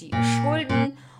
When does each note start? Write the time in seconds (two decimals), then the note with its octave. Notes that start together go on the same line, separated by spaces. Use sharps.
0.12 A#2
0.69 A#2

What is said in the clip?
die Schulden